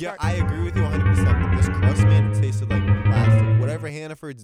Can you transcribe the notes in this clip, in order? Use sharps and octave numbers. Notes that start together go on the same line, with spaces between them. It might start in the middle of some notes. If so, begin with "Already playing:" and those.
G2
F2
G2
F#2
G2
F#2
E2
F2
F2
F#2
G2
G#2
G2
G#2
G#2
A#2
A2